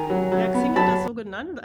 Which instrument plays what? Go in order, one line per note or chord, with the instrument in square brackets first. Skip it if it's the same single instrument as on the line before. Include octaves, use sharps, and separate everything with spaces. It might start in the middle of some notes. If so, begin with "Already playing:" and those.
Already playing: [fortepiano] D#3 G#5 A#5
F#3
F#3
B3
F#3 A5 B5